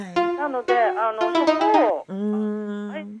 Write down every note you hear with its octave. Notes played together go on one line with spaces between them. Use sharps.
F4
F#4
F4
E4
D#4
E4
D#4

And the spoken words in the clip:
い。なのであのそこをあえん。